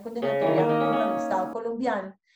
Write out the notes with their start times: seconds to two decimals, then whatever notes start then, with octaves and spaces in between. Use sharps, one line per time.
0.22 C#3
0.41 E3
0.46 D#3
0.58 A#3
0.69 D#4
0.80 C#4
0.92 C#4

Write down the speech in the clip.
condenatoria contra el Estado colombiano,